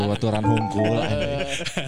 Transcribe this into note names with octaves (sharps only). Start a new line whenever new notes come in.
D4 B4 A5
G5
E5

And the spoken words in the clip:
Bawa turan hungkul.